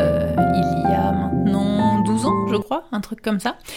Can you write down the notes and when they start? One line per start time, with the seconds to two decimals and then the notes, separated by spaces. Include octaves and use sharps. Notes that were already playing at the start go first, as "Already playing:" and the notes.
Already playing: E2 D5
0.37 C3 F3 F5
0.84 E2 G5
1.32 C3 F3
1.79 A2 A5
2.26 G3 C6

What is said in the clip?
il y a maintenant 12 ans, je crois, un truc comme ça.